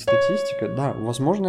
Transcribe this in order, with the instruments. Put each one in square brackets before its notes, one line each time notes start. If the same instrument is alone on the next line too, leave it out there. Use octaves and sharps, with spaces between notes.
[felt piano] C#5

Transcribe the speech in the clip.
статистика. Да, возможно,